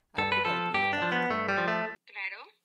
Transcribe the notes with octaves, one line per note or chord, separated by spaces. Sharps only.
G2 A4
B4
F3 A4
G2 G4
D4
F3
B3
G2 A3
G3
F3
A3